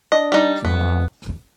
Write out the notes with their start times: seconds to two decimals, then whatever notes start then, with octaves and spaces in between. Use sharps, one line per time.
0.12 D4 D#5
0.32 G3 D#4
0.65 F2 B3